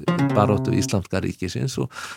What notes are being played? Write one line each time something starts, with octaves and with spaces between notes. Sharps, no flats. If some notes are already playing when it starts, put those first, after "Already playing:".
F3
C#3
C3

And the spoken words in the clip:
baróttu Íslamska ríkisins og,